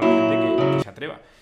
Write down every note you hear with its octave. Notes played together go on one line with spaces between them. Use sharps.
A#2 F#3 E4
C#3 F#3